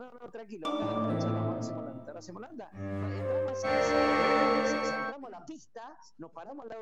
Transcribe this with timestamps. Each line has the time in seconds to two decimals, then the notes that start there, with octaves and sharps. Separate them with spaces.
0.65 D4 D#4 D6
0.82 A2
1.09 A#2 E3 C4 E5
1.40 D#4
2.73 G2
3.18 C5
3.63 D2 D4 A#4 E5 G5 C#6